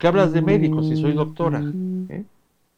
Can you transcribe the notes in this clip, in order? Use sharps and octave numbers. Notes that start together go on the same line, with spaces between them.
D#3
D3
F#3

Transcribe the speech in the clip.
qué hablas de médicos si soy doctora? ¿eh?